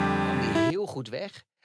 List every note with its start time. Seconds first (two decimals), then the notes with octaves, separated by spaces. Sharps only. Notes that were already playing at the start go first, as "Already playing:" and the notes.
Already playing: F2 D3 G3 G4
0.55 E4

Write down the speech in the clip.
kwam hij heel goed weg.